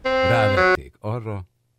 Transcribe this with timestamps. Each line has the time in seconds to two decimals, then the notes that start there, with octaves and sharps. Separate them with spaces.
0.05 C4
0.57 F#3